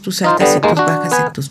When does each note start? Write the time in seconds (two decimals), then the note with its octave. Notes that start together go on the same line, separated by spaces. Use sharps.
0.24 D#4 F4 C5
0.40 D3 G3 B3
0.63 D#2 G#3 A#3
0.77 D4 F#4
1.11 B3 B4 G#5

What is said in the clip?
tus altas y tus bajas en tus